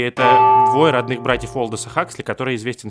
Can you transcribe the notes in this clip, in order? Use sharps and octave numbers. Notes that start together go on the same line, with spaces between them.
A#2 G4 A5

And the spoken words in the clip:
Это двое родных братьев Олдоса Хаксли, который известен